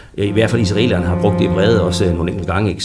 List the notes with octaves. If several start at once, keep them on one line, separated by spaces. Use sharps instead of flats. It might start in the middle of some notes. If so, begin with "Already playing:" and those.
F#2 F3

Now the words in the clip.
øh, i hvert fald israelerne har brugt det i brede også øh, nogle enkelte gange, ikke?